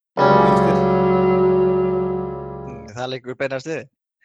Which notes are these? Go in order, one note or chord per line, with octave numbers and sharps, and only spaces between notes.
C#2 F#3 G3 C#4